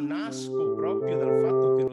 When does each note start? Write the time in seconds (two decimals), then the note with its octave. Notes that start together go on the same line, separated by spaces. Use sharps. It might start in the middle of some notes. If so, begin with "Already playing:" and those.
Already playing: D4
0.25 C3
0.50 G4
0.63 A2
0.75 G4
1.00 C3 A4
1.25 A4
1.49 G4